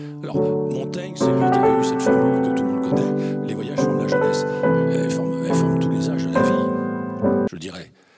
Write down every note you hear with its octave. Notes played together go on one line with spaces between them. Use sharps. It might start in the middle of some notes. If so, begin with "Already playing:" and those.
Already playing: D3
D3 F#3 A3
C3 F#3 A3
F#4
G4
A4
C3 F#3 A3 B4
D3 G3 B3
D3 G3 B3 C5
B4
A4
C3 E3 A3 B4
C3 E3 A3
A2 G3 B3 C5
A2 G3 B3